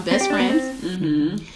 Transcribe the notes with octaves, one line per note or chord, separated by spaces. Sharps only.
C4
G4
D4
B3
C4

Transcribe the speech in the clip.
best friends, Mm-hmm.